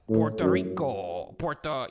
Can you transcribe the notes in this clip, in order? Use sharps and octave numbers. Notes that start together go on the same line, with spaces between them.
A2
F#2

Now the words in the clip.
Puerto Rico, Puerto.